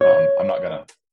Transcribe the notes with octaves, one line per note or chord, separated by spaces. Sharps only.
C#5